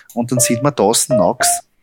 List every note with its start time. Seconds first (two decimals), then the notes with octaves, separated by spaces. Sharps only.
0.37 D5
1.11 D#5
1.40 F5